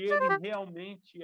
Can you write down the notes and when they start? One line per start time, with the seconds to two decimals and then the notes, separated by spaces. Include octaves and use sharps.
0.11 D5
0.20 C5
0.29 G4